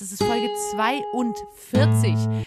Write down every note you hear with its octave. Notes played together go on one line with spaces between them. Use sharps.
G#4
A2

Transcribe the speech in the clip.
Es ist Folge 42